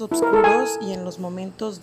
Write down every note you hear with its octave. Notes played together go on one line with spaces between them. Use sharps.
E4
A#4
A4
G#5